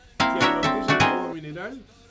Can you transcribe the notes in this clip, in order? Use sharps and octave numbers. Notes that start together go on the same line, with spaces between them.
A#3 C4 E4 F5
D4 F#4 A#4 C#5 E5
C4 A4 E5
A3 D4 F#4 D5
B3 C4 G#4 A#4 C5 D#5